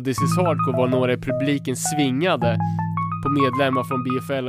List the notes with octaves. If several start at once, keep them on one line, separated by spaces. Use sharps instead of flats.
A2 E3 C#6
D#6
E6
D#6
E5
D#5
D#5
F#5
G#2 E3 G#5
G#5
A5
C#6
D#6
D#6
C#6
C6
C#6
D#6
D#6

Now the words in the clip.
This is Hardcore var några i publiken svingade på medlemmar från BFL